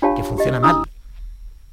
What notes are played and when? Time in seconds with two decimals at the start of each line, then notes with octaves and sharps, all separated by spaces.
0.02 D4 F4 G4 C#5 F5 A5
0.38 G4 D#5
0.63 D4 E4 D#6 E6